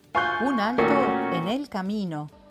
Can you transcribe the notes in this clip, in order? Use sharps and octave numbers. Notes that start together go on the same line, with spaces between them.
F4 G#5 C#6 F#6 G6
A#2 D#3 A3 C#4 F#4 A#4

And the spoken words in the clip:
Un alto en el camino.